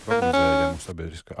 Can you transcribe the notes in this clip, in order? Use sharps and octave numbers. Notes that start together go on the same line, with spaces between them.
A#3
B3
C#4